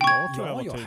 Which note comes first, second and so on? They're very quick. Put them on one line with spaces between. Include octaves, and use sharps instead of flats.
G5 C#6 G#6